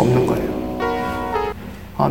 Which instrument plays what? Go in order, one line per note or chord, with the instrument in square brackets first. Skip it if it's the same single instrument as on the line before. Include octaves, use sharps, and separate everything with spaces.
[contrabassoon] G#1
B1
[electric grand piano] F#4 A#4 B5
G#4 A4 A#5